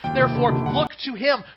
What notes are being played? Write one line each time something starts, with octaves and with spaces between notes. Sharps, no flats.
D#2 G5
F1
D3
F1
F#5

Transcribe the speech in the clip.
Therefore, look to Him.